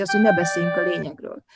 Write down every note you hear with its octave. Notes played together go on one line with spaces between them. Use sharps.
G5
G5
D5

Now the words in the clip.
azt, hogy ne beszéljünk a lényegről,